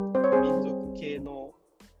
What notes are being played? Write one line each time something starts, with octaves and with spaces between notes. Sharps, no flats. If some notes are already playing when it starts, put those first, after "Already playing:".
Already playing: G3
C4 C5
C#5
C4 G#4 C5
G3